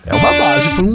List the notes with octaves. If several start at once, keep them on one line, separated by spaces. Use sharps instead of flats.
D4